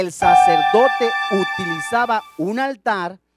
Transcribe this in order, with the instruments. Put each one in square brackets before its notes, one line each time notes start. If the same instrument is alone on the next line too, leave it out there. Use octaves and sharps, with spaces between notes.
[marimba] F#5 [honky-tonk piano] G5 [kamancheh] A5 D6 [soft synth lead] A6